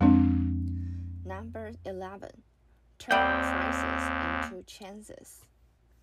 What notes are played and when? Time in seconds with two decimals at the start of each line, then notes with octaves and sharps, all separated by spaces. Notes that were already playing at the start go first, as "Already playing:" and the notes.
0.01 F2 G#3 C4 D4
3.11 D#2 G3 C4 F#5 G5